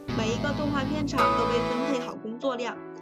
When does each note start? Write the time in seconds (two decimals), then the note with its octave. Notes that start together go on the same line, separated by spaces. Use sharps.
0.09 A1 G#2 B2
1.18 E3 A3 B4 C#5 D#6